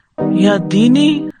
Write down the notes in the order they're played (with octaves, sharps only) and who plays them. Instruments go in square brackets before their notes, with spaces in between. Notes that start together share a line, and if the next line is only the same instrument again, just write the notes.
[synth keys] D#3 G3 B3 D#4